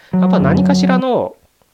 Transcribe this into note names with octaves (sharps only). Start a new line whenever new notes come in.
F#3
F#2 D3